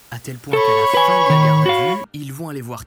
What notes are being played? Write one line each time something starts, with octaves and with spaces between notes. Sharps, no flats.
A4 C#5 B5 C#6
B4 G#5
D#3
F#4 F5